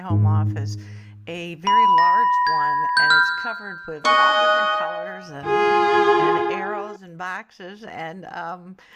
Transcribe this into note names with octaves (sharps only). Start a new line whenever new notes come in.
G#2
B5
A#6
G#6
G6
F6
D#5 G#5 C#6 F#6
F4 G#4